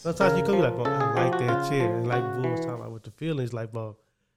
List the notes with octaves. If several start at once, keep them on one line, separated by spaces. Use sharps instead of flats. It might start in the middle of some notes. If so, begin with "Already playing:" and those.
C#3 A#4
F3
C#3 A4
G#4
F3 G4
F#4
C#3 F4
F3
C#3 F#4
E3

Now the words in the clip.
sometimes you come, you like, bro, I like that chair. And like Bull was talking about with the feelings, like, bro,